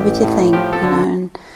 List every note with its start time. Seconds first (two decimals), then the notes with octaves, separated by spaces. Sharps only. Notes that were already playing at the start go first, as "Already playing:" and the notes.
Already playing: A1 G4
0.24 A2
0.53 F3 G4
0.73 A4
0.83 D3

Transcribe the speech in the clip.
with your thing, you know, and,